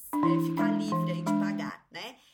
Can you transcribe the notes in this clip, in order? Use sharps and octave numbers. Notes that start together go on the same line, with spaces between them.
D4
E3 E4
G#3 D4
E3
G#3 D4